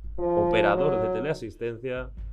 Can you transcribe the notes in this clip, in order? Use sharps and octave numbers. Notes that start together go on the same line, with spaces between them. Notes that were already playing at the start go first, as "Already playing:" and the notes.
F3
F#3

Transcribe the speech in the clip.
operador de teleasistencia